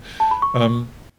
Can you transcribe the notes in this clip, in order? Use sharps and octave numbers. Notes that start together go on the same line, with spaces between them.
A5
B5
C#6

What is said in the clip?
ähm,